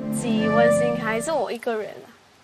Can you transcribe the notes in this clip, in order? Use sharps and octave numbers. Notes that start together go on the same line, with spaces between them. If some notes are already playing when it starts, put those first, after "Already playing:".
Already playing: D3 F3 A3 C4
D5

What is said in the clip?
几温馨，还是我一个人啊。